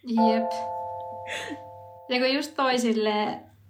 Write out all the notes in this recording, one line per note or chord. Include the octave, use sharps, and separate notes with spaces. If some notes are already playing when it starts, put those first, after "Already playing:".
C5 E5 F5 A5